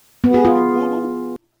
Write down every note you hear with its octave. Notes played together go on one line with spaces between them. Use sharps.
B3
G#4
F4